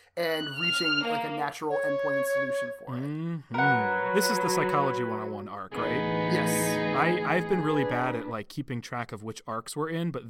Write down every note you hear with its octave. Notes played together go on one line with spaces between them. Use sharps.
F#6
F6
A#3
C#5
F#3 A#4 B4 F#5
D2 A2 E3 B3 D#4 G#4
D4 B4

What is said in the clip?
and reaching like a natural endpoint and solution for it. hmm This is the psychology 101 arc, right? Yes. I I've been really bad at like keeping track of which arcs we're in, but